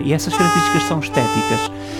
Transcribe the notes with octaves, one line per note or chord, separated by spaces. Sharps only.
A4
G#4
A4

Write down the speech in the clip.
E essas características são estéticas.